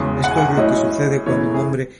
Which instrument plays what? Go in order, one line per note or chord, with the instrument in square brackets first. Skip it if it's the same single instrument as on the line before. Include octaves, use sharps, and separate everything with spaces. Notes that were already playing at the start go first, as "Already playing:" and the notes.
Already playing: [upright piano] E1 E2 C#3 G#3
F#5
G#5
F#5
A2 F#3 C#4 E4 D#5
F#2 C#3 E3 A3 C#5
G#4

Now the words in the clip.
Esto es lo que sucede cuando un hombre